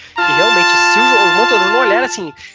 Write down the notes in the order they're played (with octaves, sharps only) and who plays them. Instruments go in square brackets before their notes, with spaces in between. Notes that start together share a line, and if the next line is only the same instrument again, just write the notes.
[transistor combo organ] F4 [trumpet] A5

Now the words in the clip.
que realmente, se os, os montadores não olharem assim,